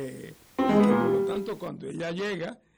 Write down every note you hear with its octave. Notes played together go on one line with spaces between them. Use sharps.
C4
G#3
B3
A#2
G3